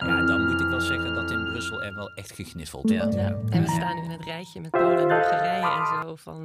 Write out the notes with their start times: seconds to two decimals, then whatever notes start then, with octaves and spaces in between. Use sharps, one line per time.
0.01 F2 E3 F6
2.85 A3
3.00 D5
3.12 G2
3.37 A2
3.54 E3
3.69 A#5
4.74 F4 G4 C5 E5
5.10 A4 D#5 F5 F#6 G6 A6
5.63 A5 B5 C6 D6 D#6 F6